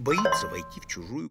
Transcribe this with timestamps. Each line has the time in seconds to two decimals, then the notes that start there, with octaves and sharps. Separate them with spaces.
0.11 E6
0.18 C6
0.25 C#5
0.32 C6